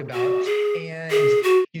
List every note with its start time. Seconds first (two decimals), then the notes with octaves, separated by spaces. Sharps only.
0.13 F#4
0.45 G#4
1.10 G#4
1.43 F#4